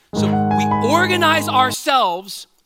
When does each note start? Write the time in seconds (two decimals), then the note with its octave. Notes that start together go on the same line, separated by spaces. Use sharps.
0.13 G#2 D#3 G#3
0.33 F#5
0.51 G#5
0.71 B5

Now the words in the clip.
So we organize ourselves